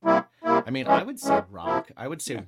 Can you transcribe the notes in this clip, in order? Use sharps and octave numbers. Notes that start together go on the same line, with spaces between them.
C3 G3 A#3 E4
C3 G3 A#3 E4
F2 E3 G#3 C#4
F2 E3 G#3 C#4
C3 F3 A#3 E4